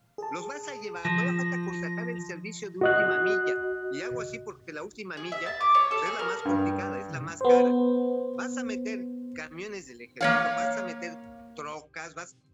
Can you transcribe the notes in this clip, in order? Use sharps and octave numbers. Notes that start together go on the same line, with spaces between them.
G#4 A5
F3 A#6
F#4 D#5 F#6
G#4
E5
A5
D6
C#5
A4
G#4
A#4
G2
B3 C5
A#3 C#5 F5